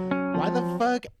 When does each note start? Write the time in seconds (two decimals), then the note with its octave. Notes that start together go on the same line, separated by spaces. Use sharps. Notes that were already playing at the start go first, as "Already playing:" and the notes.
Already playing: F#3
0.11 C#4
0.34 F3 C4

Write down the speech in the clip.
Why the fuck